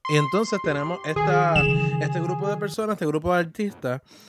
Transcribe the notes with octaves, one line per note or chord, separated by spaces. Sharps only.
C6
G4
D#3 G#4
C#3 E3 F#3 E7